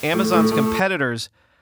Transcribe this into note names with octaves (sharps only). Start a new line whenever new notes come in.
A2
A2
A3